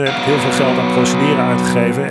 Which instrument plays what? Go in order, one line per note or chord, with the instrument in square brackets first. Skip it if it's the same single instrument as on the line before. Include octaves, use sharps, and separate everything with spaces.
[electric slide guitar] F#3 B3 F5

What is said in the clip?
Heb ik heel veel geld aan procederen uitgegeven.